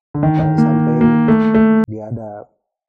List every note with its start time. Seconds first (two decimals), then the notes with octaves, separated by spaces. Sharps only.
0.14 D3
0.23 D#3
0.39 D#3
0.58 A#3
1.01 A#3
1.28 A3
1.54 A3